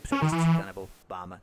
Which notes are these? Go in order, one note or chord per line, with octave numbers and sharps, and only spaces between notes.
C#4
D#3
E3